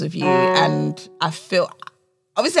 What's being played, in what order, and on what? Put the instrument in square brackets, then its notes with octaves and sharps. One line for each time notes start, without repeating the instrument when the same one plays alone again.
[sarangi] F#3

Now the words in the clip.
with you, and I feel obviously